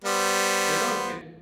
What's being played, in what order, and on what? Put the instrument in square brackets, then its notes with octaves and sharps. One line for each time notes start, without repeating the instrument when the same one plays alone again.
[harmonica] G3 B3 C5